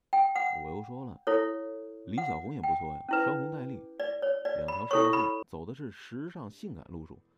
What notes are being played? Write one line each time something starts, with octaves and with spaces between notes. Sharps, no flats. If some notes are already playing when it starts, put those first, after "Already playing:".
G5
F#5
E4 A4 C#5
F#5
G5
C#4 E4 B4
D5
C#5
D5
B5
E4 A4 C#5 C#6
B5